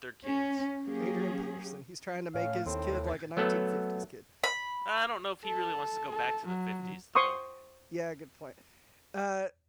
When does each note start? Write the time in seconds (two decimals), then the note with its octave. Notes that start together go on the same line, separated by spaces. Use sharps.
0.24 C#4
0.86 F#3 A#3 C#4 G4 G#4
2.34 A2 C#4 F5
2.66 D#2 A2 C4
3.37 F#3 A3 B3 A4
4.44 B5
5.45 A4
6.09 A4
6.46 F#3
7.15 C5 C6 C#6 D#6